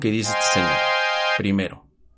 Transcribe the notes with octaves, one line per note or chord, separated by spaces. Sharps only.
C5 D#5 F5 G5 G#5 C6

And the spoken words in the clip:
que dice este señor. Primero,